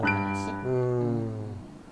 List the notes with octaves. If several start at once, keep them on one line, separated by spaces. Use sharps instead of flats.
G2 F#6 D7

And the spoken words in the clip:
お話？うん。